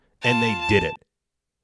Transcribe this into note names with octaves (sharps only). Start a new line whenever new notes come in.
F4 A5
A5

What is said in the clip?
and they did it.